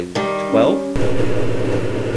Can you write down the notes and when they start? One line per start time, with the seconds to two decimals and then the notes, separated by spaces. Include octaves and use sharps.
0.15 D#3 G3
0.51 C#4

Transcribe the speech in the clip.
week 12?